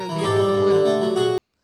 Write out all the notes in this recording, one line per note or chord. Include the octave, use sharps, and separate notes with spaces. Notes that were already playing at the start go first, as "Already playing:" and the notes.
Already playing: A#4
E3
G#4
G#2 G4 A4
G3
G2
D3
A3
F#3
F#4 G#4